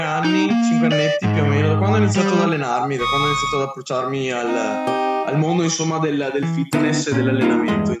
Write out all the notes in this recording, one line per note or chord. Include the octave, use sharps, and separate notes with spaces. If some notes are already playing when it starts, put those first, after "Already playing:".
D#4
A#3
D5
G#2
G3
D#1 C#6 D#6
C4 D#4
G4
E3
D3 B3 D#4 E4
A#2 C#4
A#3 D#4 F4 G4 A#4
E2 G2 G#3 D#5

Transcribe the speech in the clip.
anni, 5 annetti più o meno, da quando ho iniziato ad allenarmi, da quando ho iniziato ad approcciarmi al, al mondo insomma del, del, fitness e dell'allenamento in